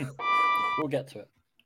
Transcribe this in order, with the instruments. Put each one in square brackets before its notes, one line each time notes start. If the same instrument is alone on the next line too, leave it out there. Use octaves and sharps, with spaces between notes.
[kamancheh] B5 D6